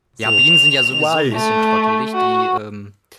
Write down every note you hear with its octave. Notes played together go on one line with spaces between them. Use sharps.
F7
A3
F#4